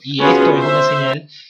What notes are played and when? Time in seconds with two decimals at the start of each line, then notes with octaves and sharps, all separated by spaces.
0.20 B3 C#4 F4 F#4 G#4 B4
0.57 C5 E5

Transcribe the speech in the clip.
Y esto es una señal